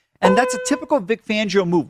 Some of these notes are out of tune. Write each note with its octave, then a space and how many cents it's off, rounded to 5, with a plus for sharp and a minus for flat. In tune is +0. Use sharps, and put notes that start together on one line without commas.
B4 +35